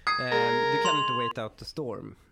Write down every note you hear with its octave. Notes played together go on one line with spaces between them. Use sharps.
D#6 G#6 C7
G#3 A#4
C6 F7